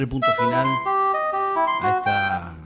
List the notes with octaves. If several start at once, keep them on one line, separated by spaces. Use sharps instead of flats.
E5
B4
E4
C6
G4
D#5
G4
E4
C6
F#4
G5